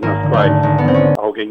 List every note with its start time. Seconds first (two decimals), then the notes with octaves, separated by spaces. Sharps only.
0.02 G#1 A#3
0.23 D3
0.34 A3
0.44 G#1
0.63 G#1
0.78 B3
0.85 D3 C4
0.94 C#4